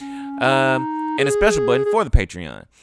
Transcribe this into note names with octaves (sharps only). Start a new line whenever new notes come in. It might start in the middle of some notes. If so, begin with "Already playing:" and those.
Already playing: C#4
D#4
G#4
G#4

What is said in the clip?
Um, and a special button for the Patreon.